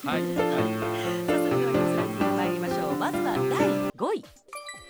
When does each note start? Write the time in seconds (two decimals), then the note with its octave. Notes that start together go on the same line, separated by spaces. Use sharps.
0.12 F3
0.36 D4 F4 A4
0.58 A2
0.82 A3 F4
1.05 F3
1.28 D4 F4 A4
1.51 C3
1.74 F3 D4
1.98 A2
2.20 G3 D4 G4
2.44 F3
2.67 C4 G4
2.90 D3
3.13 G3 F4
3.36 C3
3.59 G3 D4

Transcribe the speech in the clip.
はい、はい、さあそれではニュースランキング参りましょう。まずは第5位。